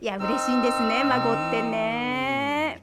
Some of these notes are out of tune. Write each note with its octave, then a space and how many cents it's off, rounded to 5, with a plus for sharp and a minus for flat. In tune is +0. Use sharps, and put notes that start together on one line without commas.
C4 +0 D#4 -10 E6 +35